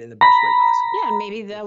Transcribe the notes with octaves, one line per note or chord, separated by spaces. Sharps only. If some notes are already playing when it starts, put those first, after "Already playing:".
A#5 B5